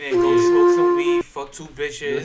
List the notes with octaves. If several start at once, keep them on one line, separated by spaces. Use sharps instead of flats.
G4
F4
F4